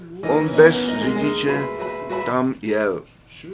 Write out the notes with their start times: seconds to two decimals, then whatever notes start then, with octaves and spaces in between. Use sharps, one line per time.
0.23 E3 D#4 A#4 D#5
0.44 C#4
0.54 B3 D#4 A#4 D#5
0.70 B3
0.85 A#3 D#4 A#4 D#5
1.01 G#3
1.16 G#3 D#4 A#4 D#5
1.47 F#4 B4 E5 B5
1.79 F#4 B4 E5 B5
2.09 F#4 B4 E5 B5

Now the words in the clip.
on bez řidiče tam jel.